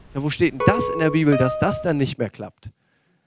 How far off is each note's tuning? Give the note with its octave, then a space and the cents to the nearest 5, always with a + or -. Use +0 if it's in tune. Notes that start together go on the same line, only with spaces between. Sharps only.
G#4 +45 B4 +0 C#6 +0
D#5 -5 D#6 +0